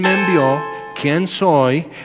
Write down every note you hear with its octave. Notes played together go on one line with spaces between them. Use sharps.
A4 C5 G#5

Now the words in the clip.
me envió, quién soy